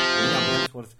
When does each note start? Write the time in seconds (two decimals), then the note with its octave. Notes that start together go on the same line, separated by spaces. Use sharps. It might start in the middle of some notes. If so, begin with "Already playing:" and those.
Already playing: C3 F3
0.18 A3
0.24 E3
0.47 C3